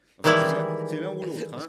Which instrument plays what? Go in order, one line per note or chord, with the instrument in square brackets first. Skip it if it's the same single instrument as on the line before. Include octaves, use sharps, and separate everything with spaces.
[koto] D#3 E3 G3 G#3 E4